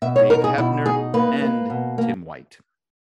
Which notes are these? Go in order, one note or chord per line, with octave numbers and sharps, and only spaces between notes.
B2 E5
C#5
D#4 A#4
G#4
B2 E4
D#4 G#4
A#3 B4
A#3
B2
A#3